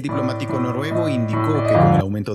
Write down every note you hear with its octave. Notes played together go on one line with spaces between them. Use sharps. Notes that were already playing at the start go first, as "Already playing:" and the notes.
A2 D5
A2
A2 D#5
A2
D5
D#5
F2 D3 F5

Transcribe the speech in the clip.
diplomático noruego indicó que con el aumento